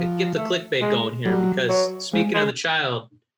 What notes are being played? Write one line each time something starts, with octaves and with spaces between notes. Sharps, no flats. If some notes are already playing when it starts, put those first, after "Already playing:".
Already playing: F3
A3
G#3
F#3 G3
F#3
F3 G#3
G#3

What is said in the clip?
get the clickbait going here because speaking of the child,